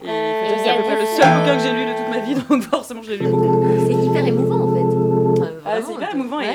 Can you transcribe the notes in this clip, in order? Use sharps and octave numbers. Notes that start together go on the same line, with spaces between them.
A3
E3 G5
C3 F3 G#3 A4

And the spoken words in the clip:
Et il faut dire que c'est à peu près le seul bouquin que j'ai lu de toute ma vie, donc forcément je l'ai lu beaucoup. C'est hyper émouvant en fait. Enfin, Ah, vraiment, c'est hyper émouvant Ouais.